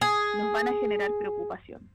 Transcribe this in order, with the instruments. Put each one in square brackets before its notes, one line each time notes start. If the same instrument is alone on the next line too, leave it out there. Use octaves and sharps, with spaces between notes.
[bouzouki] G#4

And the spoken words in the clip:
nos van a generar preocupación.